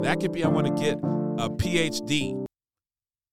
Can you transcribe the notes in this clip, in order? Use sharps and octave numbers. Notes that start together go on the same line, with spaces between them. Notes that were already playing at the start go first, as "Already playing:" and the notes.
Already playing: E3 G3 D4 A4 C5
D3 F3 A3 D4
D3 F3 A3
A3 D4 F4
C3 G3 D4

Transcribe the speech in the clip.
That could be, I want to get a PhD.